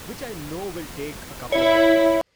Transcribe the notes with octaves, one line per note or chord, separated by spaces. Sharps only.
E4 C#5